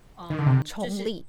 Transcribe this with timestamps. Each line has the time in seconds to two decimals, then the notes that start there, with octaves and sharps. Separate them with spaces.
0.30 D#3
0.39 D3
0.46 C3